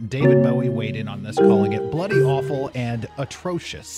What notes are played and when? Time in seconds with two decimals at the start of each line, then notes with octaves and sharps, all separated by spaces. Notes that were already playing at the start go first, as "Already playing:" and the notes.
0.21 C#3 A#3 C4 F#4 C#5 A6
1.37 G3 E4 G4 A#4 G5
2.11 C#3 G4 G6